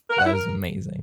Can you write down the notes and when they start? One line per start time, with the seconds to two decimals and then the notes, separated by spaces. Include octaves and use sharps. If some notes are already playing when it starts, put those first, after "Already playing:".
0.10 A#4
0.18 F#5
0.26 E4
0.33 A#4